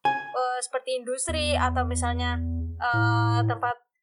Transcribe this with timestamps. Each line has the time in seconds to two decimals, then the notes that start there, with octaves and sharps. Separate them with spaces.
0.05 G#5
1.28 E2
2.93 A2